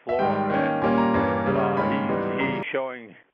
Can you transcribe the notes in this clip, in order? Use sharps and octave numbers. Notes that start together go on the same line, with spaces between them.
E5
G#2 D#3 G3 G5
D#3 A#3 C#4
A#2 G3 A#3 C#4 G#5
A#5
G2 E3 A#3 C#4
C#3 G3 C#4
G#2 D#3 A#3 C#4 B5
G#2 E3 G3 B3 D#4
C#3 E3 G3 A#5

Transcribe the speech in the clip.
floor, and uh he he showing